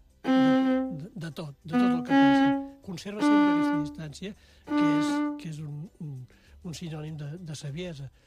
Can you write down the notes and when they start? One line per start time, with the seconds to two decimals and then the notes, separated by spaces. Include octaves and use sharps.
0.26 C4
1.73 B3
2.10 C#4
3.21 D4
4.70 D4